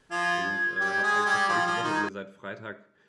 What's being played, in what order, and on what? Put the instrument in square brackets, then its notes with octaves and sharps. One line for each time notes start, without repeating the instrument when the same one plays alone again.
[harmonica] F3 F4 [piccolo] G#6
[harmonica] G3 G4
G#3 G#4
G3 G4
[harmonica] F3 F4 [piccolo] G#6
[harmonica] F3 F4
D#3 D#4